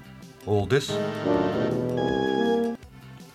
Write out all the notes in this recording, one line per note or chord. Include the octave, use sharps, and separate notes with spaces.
A2 D#3 G#3
F#2 D4 D#4 F4
A1 E2 B2
C2 G#5
A#3